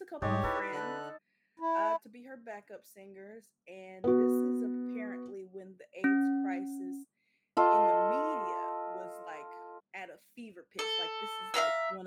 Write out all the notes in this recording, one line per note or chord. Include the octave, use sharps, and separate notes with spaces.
G#2 G3 G#3 D#4 G4 C#5 D5
E4 A4 B4
D3 F#6
E4
B3 F#4
C#4
F4 A4 D#5
A4
E5 F5 A#5 E6